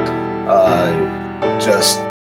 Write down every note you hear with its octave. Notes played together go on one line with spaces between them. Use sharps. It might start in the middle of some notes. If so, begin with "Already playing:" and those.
Already playing: E2 B2 G3 E4 A4
E2 B2 G3
A2 G3 A4 D5
A4 D5